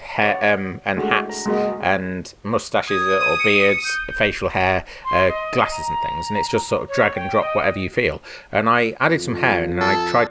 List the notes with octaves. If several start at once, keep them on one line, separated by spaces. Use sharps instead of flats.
C#5 D5 F#5
G#3 A3 D4 F#4
A#5
G#3 A#3 F#4 D#5
D#6 G#6
C#7
G6
C6
D#5
A#5
C#5
G5
D#5
F2
A4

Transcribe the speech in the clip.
hair um, and hats and mustaches or beards, facial hair, uh, glasses and things, and it's just sort of drag and drop whatever you feel. And I added some hair, and I tried